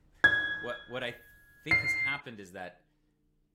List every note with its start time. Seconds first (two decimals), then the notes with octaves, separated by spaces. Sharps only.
0.24 G#6
1.71 C7